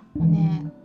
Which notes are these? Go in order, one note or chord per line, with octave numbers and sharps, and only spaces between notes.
D#3 E3 D4